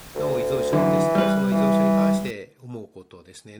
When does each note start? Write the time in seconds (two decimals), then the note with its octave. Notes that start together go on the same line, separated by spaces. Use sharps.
0.15 D2
0.73 F#2 D3 E3
1.15 G3 B4
1.52 E3